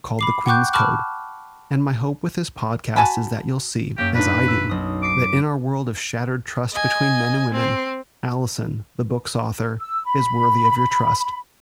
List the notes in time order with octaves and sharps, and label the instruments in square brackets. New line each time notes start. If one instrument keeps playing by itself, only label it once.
[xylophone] B5 D6 C7
F#5 G5 C#6 D6 F#6 G6
A5 B5 C#6 D6 F6 F#6
[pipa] F#4 G#5 A5 B5
[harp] F#2 A#3 [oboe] G4
[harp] A#3 D4 D#4 [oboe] B4
[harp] E6
B1 D#6
[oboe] D6 [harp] B6 C7 D7
[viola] D#5 G#5
C4
[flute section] E6
B5